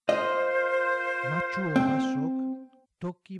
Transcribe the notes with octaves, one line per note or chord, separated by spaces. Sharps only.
F4 A#4 C5 D#5
C4